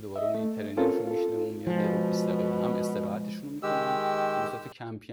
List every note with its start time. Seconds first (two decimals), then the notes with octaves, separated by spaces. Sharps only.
0.16 D#5 E5
0.35 A3
0.77 C4 C#4 F4 A4 A#4
1.07 F4 A4
1.67 B2 F3 G#3
3.63 D#3 G#3 G4 E6